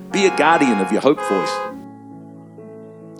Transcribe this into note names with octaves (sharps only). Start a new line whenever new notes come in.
A#3 C4 F#4 F5 G#5
G#4 B4 C5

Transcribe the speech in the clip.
Be a guardian of your hope voice.